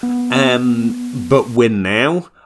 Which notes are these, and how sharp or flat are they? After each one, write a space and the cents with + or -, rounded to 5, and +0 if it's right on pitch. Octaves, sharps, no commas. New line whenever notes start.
B3 -10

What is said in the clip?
Um, but win now.